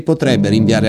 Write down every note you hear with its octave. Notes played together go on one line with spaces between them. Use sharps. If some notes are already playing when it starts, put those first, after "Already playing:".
G2 D3 G3